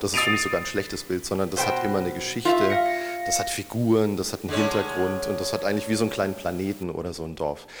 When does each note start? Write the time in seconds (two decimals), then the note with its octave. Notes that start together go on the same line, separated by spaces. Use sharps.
0.14 D#6 A6 C7 D7 D#7 F7
1.56 B2 C5 G5
2.45 F4 E5
2.70 F5 A#6 C#7
4.48 D3 G#3 C#4